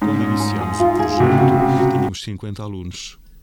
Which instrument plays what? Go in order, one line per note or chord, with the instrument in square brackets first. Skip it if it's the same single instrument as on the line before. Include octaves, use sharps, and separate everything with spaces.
[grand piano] G#2 [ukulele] C#4
[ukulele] C#4
G#4
G#4
F4
G#4
[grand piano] C3 [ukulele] F#4
[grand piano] C#3
[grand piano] C3 [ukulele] F#4
[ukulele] F#4
F#4